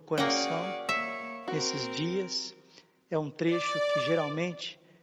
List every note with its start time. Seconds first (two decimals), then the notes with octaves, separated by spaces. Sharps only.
0.18 A#3 C#4 F#4 G#4 D5 F#5 G5
0.89 A#3 C#5 E5
1.48 C4 F#4 A#4
3.50 D5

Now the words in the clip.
coração nesses dias. É um trecho que geralmente